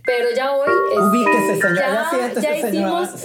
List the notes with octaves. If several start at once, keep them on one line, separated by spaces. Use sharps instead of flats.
G6 C7
G4 A#4 D5 C#6 F6 A#6
E5 D#6 F6
D#4 B5 A#6 D#7
F6 G6 A6 A#6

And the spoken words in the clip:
Pero ya hoy... Este, Ubíquese, señora. Ya, ya, hicimos